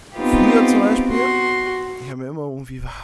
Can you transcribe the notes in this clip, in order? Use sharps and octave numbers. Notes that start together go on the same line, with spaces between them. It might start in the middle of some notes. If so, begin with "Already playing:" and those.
B3 C4 D#4 F4 G4
F#4 C6